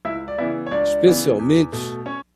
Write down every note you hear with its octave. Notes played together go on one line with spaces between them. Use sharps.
C#2 E4 E5
D5
C#3 E3 B3 E4 E5
C#5
C#2 D4 D5
C#3 E3 B3
E2
B2 A3
C#4 C#5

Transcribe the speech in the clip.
especialmente